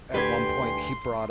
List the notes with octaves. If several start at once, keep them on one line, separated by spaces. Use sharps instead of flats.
D2 D4 G4 B4 G5 G#5 C6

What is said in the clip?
at one point he brought